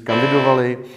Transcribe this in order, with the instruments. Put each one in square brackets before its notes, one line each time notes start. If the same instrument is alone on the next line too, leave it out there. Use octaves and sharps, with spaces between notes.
[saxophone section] C4 D4 E4 F4 A4